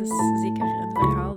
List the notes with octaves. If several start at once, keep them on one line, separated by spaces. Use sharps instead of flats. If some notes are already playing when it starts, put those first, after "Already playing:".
Already playing: A3
B5
A2 A5
A3 A5
B5
C#2 C#6